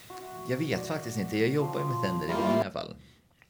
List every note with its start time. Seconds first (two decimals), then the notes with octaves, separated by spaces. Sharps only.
0.10 F#4
0.73 F#4 D5
1.60 F3 G5 C6
2.29 G3 A#3 E4 F4 A#4